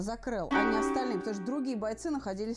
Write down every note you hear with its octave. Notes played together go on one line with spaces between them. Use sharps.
C#4 D#4 F#4 G4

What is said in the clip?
закрыл, а не остальные? Потому что другие бойцы находились